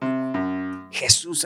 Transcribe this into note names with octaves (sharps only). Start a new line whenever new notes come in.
C3
F#2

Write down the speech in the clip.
viva. Jesús